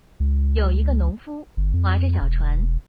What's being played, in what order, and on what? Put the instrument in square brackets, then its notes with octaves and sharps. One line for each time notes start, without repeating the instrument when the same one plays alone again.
[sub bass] C#2
G1
F2
E1